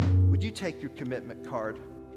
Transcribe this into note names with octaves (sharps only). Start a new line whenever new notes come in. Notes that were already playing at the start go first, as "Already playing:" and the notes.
Already playing: F#2